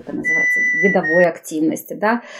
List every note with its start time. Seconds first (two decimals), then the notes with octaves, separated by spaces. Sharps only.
0.25 B6
1.03 A#6